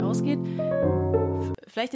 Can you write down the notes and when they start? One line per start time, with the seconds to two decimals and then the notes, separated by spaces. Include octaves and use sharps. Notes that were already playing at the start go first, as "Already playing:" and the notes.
Already playing: C3 F3 A3 C4
0.59 D#5
0.71 C#5
0.82 F#2 D#3 F#3 C5
1.14 A4